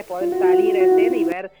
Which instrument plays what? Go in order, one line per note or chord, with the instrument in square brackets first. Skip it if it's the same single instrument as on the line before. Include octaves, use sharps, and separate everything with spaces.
[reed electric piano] F4
F#4
F#4
F4
F#4
F#4
E4
F4
E4